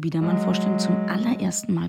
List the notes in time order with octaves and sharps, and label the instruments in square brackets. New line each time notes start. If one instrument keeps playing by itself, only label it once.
[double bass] F#3 G#3